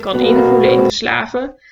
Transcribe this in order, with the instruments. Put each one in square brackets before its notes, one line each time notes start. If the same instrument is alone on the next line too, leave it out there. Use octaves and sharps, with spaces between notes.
[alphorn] B2 [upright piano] B3
[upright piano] A#3
A3
A#3
C4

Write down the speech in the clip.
kan invoelen in de slaven,